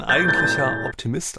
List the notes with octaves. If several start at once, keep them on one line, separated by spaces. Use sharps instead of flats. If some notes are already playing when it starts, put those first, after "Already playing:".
G6 A6
G6 A6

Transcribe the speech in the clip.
eigentlicher Optimist,